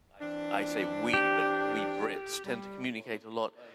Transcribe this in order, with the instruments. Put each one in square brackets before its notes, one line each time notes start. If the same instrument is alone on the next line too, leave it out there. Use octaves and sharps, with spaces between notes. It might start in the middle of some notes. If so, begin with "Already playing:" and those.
[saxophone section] E3 C4 D4
[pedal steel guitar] G4
[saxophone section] G3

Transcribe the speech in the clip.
I say we, but we Brits tend to communicate a lot